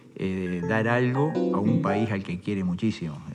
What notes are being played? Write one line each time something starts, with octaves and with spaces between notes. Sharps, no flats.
G#6
C3 A4
C5 G5 G#5 A#5
F#3 C4 D#4 F4 B4
D3 E3 F3 A#3 C4 B4
F#4 G#4 D5 F5 F#5 G#5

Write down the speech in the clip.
eh, dar algo a un país al que quiere muchísimo.